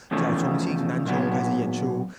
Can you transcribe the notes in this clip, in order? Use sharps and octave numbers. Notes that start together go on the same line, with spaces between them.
E2 C#3 F3 A3
A#2 F#3 B3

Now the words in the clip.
找重庆、南充开始演出。